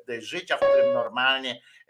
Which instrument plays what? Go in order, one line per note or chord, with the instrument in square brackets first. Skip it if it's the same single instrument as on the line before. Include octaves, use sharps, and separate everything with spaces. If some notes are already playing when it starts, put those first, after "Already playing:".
[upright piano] C#5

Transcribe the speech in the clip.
życia, w którym normalnie